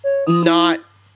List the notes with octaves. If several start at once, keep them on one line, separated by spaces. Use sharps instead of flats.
C#5
D#6
E4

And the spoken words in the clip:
not